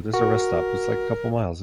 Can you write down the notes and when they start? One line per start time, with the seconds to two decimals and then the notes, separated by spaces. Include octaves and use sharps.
0.14 F#4 A#4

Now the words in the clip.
There's a rest stop. It's like a couple miles.